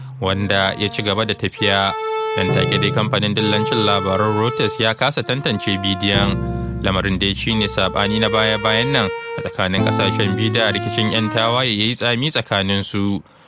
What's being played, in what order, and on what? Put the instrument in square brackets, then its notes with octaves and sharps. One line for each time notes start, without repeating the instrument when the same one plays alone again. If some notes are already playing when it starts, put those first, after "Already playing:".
Already playing: [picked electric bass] C3
[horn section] A#3
A4
[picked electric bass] C3 D#3 F#3
[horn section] A4
F4
[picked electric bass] C2 A#2 F3
[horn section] A4
A#4
[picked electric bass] A2 A3 C4 [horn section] A4
[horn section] F#4
F4
D#4